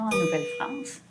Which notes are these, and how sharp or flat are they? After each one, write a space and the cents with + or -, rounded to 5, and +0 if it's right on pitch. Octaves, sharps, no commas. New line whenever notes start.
B4 -30 D#6 -40